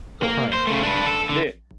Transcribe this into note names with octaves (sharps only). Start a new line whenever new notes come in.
A#3
C5
C#3 A3
D4 B4
A4
D3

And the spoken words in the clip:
とはい。で、